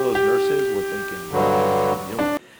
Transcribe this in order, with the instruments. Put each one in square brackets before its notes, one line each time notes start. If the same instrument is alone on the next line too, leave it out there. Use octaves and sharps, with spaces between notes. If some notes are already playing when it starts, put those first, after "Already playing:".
Already playing: [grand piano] G4
G4
[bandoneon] G2 D3 F#3
[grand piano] D4